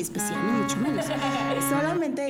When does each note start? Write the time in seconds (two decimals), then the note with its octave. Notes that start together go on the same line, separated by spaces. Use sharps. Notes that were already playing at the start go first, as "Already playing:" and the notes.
0.18 G#3
0.35 C#4
0.53 C#3
0.70 C#3
0.87 C#3
1.05 C#3
1.22 C#4
1.40 C#3
1.57 C#4
1.74 D#3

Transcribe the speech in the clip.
especial, ni mucho menos. Solamente